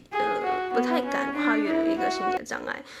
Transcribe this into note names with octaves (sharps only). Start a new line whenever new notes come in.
G#4
F#4
B3
C#4
D4
E4
F#4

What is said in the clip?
呃不太敢跨越的一个心理的障碍，